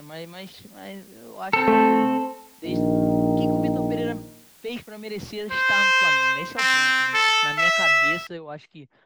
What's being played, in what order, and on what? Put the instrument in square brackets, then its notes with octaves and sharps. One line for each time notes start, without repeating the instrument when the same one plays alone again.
[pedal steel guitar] C4 A4
[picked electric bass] A3
[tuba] A#1 [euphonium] D#3
[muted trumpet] C5
C4
A4
E5